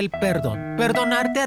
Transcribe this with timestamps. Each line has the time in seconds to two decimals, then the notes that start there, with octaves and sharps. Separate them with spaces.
0.14 E2 E5
0.54 D#3
0.95 B3 E5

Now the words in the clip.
el perdón. Perdonarte a